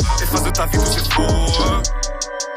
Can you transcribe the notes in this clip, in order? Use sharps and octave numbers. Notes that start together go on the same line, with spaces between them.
A#5
D2 D3 G#3 D#4
D2 D3 G#3 D#4
D2 D3 G#3 D#4 A#5
G2 D#3 A#3